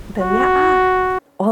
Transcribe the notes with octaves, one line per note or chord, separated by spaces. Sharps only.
F#4